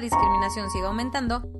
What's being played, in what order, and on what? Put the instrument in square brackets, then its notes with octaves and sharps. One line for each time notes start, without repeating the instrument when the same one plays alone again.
[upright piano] A#5 C#6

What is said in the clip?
discriminación siga aumentando,